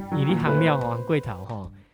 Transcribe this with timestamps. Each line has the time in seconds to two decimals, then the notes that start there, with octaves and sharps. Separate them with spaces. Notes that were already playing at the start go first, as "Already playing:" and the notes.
Already playing: G3
0.12 F#3
0.29 A#2
0.47 A3 B4
0.57 C5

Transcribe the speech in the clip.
因为你烘了吼，烘过头吼，就